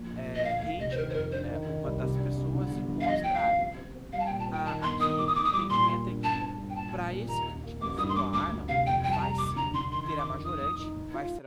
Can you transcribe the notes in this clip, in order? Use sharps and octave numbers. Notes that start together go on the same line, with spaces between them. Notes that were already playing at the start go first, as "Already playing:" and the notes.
Already playing: A#1 F3
A#2
A3
D#5
D2 F5
D2 F5
C3 D#5
C5
D#3 A#4
C5
F2 A#4
D4 C5
D#3
D#3
C2
C3
D4
C2
D3
G1
G2
F5
F3 D#5
F3 G5
F5
A1
C4
C4
C4
G3 F5
A5
G5
A#2
A5
C4 G5
D#3 A5
G1 C6
D#3 D#6
A2 D6
D#6
A2 D6
D#6
G3 D6
A#2 C6
A#3
D4
G2 A5
C4
G2
G5
A#2 A5
A#2
A#2
D#2 A#5
A#3
A#3
A1 D6
G2 D#6
C6
A1 D6
D2 D6
D2
C3 F5
F2 G5
G3 G5
A5
C3 A#5
D#2 D6
D3 A#5
D3 C6
D#3 C6
D#3 C6
D6
F2
D#4 D#6
A2
D#4
A2
F4